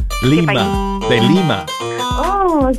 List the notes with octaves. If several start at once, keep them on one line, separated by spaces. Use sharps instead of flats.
D5
G3
A2
G3
D#3
C5
A#2
B3